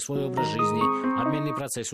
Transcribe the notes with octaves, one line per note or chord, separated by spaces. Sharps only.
F#3
D#3 A#5
G#3 D#6
C4 C#6
C4
D#4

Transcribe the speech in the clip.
свой образ жизни, обменный процесс